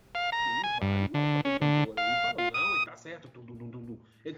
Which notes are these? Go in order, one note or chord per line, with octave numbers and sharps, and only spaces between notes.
F5
A#5
G#5
G2
D3
C#4
D3
F5
F4
D#6